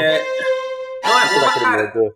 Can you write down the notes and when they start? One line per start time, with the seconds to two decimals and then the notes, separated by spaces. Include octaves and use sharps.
0.10 C5
1.03 A5 B5 F6 A6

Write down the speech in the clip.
é. Não é daquele cara, medo.